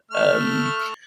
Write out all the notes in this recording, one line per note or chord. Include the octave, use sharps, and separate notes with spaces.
A3 F6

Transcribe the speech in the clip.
Um,